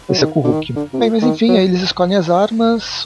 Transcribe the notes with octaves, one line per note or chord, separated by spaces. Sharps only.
F#3
D#3
D3
D#3
D3
C3
A#2
D#3
F#3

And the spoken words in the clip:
Esse é com o Hulk. Bem, mas enfim, aí eles escolhem as armas.